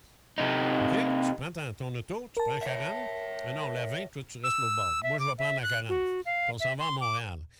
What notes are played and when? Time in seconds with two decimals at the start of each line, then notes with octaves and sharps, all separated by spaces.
0.38 C3 D#4
2.37 A#4 A5
2.62 C#5 E5
4.44 E6
5.03 E5
5.20 D6
5.39 E5
5.63 F#6
5.89 F#4
6.26 F5
6.60 E5
6.79 C6
7.01 D6